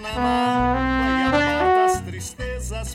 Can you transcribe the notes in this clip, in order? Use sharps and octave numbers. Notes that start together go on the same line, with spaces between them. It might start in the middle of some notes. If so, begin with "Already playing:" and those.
B3
C4
D4
F#4